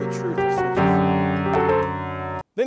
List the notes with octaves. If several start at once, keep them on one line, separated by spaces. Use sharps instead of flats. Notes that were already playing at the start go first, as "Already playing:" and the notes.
Already playing: C3 F#3 A#3
G4
F#4
F#2 D3 F#3 G4
G4
F#4 A4
A4 C5